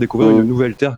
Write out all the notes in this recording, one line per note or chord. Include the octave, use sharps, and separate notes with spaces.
A2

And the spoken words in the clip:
découvrir une nouvelle terre